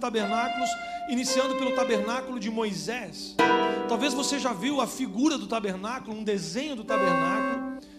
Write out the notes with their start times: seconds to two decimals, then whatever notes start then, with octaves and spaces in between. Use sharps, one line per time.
0.21 F5
1.28 C5
3.39 G3 G#3 B3 E4 A#4
6.89 C4 C5 C#5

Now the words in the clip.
tabernáculos, iniciando pelo tabernáculo de Moisés. Talvez você já viu a figura do tabernáculo, um desenho do tabernáculo.